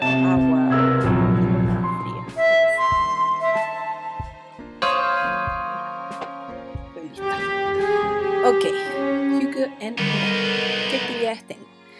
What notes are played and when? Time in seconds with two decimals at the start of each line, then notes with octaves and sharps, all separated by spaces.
0.02 C3 A5
0.70 C3 B3 A#4 E6 G#6
1.04 A#1 C3 F#3
1.84 C6
2.37 E5
2.78 C6
3.41 E5
3.54 A5
4.82 C5 C#5 F5 D#6
7.20 G4
7.79 G#4
8.21 G4
8.89 C#4
9.98 D3 G3 B3 D#4 A#4